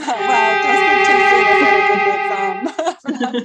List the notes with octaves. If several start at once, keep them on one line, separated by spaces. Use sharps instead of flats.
G4 G#4